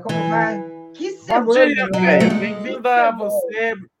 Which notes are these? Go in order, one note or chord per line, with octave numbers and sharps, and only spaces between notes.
E3
F#3
A3
G#3